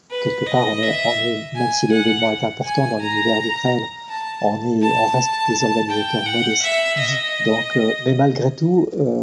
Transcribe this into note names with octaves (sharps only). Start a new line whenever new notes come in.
B4
D#5
E5
G#5
F#5
G#5
A#5
A5
A5
G5
F#5
E5
D#5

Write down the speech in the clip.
quelque part, on est, on est, même si l'événement est important dans l'univers du trail, on, est, on reste des organisateurs modestes. Mm-hmm. Donc, mais malgré tout,